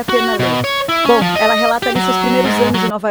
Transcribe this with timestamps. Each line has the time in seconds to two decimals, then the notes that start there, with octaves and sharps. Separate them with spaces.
0.09 F#4
0.40 B2
0.64 C#5
0.89 E4
1.05 C#4
1.22 F3
1.35 D#5
1.83 G4
1.96 F#3
2.45 G#2
2.74 F#3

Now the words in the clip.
a pena ler. Bom, ela relata ali seus primeiros anos em Nova